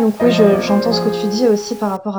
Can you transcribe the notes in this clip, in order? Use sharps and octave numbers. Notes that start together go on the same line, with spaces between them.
F3 D#5
D#5
D5
A#3
C5
F3
G#4